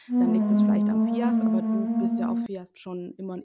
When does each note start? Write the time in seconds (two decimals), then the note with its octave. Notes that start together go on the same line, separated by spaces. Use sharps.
0.09 B3
0.25 A3
0.40 G#3
0.89 A3
1.06 A#3
1.21 A#3
1.37 A3
1.62 A3
1.87 A#3
2.11 A#3